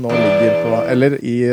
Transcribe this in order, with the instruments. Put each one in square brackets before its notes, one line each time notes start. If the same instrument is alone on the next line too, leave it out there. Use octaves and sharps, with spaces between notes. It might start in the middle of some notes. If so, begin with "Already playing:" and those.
[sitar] E2 D4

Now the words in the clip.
nå ligger på Eller i